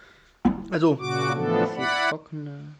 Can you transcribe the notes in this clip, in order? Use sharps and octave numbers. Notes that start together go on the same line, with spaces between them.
A#2 C#3 F#4 D6
A2 E3 F3 B3 D4 A4
E4 D5 F#5 B5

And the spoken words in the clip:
Also, Das hier trockene,